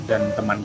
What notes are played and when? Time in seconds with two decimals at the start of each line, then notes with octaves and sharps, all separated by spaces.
0.09 C#5
0.18 D5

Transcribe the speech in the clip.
dan teman